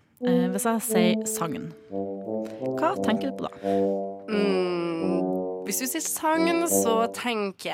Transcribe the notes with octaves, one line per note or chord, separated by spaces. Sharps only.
B3
A3
G2
A2
C3
G2
G2
F#2
F#2
F#2
G2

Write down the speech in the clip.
hvis jeg sier sangen, hva tenker du på da? Mm, hvis du sier sagn, så tenker